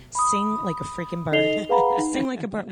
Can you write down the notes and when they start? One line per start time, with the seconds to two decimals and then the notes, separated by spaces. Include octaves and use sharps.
0.15 B5 D#6
1.32 D#4 A4 D#5 C7 F7 G7
1.69 G#4 B4 F5 F#5 A#5 B5
1.98 D#4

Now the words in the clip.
Sing like a freaking bird. Sing like a bird.